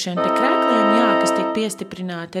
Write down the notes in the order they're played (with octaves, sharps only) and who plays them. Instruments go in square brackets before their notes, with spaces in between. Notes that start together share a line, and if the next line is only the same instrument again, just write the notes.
[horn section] C4 E4 A4 D#5 A#5